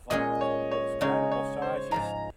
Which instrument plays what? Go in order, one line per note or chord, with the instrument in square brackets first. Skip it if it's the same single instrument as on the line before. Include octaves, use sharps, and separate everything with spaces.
[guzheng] A#2 G#3 C#4 [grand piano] D#5
[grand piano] C#5
C#5
[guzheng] C#3 G#3 D#4 [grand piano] C#5
[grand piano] C#5
C5
[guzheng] G#2 F3 G#3 [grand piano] A#5